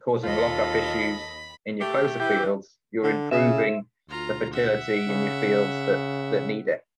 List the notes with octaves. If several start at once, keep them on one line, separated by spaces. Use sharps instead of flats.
D#2 F4 A4 D#5 B5
A3 G4
E3 G4
D3
C#3 E5
D2 F4 A#5
E5 F#5
C#3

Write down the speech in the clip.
causing lockup issues in your closer fields, you're improving the fertility in your fields that that need it.